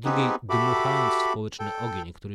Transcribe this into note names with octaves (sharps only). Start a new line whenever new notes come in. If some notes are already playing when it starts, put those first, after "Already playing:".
B3 C4 D#4 G4 G#4 B4
F#4 G4 A4 E5 B5 D6
A4 G5